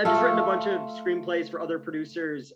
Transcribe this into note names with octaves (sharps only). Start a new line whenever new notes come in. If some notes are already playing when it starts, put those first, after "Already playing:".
A3 F4 A4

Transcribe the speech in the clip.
I've just written a bunch of screenplays for other producers